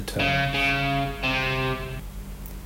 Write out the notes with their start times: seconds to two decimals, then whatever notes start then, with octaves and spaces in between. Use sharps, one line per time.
0.19 C#3
0.54 C#3
1.23 C3